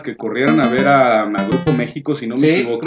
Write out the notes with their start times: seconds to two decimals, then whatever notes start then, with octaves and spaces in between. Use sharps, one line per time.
0.48 A#3
0.63 A#3
0.78 G3
1.38 G3
1.52 F3
1.67 D#3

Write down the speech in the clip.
que corrieran a ver a, Grupo México, si no me equivoco.